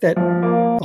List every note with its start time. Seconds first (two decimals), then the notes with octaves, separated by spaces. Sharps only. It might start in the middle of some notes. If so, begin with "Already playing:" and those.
0.16 F3
0.42 A#3